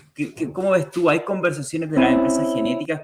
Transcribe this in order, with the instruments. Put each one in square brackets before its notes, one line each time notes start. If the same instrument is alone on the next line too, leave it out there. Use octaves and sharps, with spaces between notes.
[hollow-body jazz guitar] C4 C#4 E4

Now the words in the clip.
cómo ves tú? ¿Hay conversaciones de las empresas genéticas